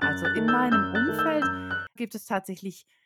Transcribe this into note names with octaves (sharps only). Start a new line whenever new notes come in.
F#2 F#6 A6
F#6 A6
D#3 A3
E6 G6
F#2 E6 G6
F#6 A6
D#3 A3
E6 G6
F#2 E6 G6
F#6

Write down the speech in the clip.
Also in meinem Umfeld gibt es tatsächlich